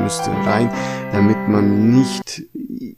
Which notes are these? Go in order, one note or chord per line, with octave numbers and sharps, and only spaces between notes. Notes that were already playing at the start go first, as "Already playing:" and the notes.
Already playing: E3 F5
G5
G3
E5
C3
G3
B2
G3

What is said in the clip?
müsste rein, damit man nicht